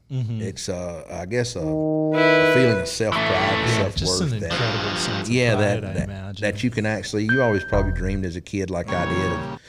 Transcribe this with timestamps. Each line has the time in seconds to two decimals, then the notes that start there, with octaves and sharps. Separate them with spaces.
1.61 D#3
2.15 E4 B4
3.12 E3 A3
4.51 G2 F3
7.29 G6
7.74 E1
8.88 A#2 C#3 E3 G3 C#5